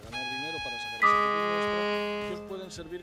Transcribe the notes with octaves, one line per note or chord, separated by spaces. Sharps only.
G#5
G#3 D6 D#6 B6